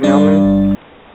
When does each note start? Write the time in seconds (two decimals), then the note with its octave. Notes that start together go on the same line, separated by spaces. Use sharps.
0.03 G3 D4 D5
0.24 G2
0.45 G1